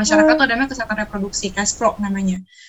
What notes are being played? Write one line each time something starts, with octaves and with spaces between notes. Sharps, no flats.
D#4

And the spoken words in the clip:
masyarakat tuh ada namanya kesehatan reproduksi KESPRO namanya.